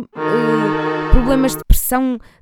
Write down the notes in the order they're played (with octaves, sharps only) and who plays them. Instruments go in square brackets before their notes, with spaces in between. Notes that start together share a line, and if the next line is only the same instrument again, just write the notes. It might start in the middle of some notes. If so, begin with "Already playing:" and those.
[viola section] D#3 F#4 A4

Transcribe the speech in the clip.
uh, problemas de depressão